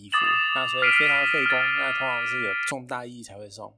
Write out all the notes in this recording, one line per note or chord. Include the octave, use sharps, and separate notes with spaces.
D6 D#6 A6 E7 F#7
F6 B6 C7 D7 D#7
F6 A6